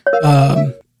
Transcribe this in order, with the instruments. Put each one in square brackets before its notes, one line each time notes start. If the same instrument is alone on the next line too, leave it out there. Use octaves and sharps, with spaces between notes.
[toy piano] C#5
[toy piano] A#4 [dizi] F5
[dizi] A5
F5
E5